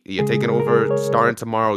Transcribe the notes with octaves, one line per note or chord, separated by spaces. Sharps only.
C#3 G#3 G#4
A#4
A#4
G#4
C#5